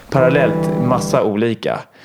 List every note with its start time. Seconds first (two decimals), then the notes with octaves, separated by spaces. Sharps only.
0.13 E3
0.40 D2 D3 G3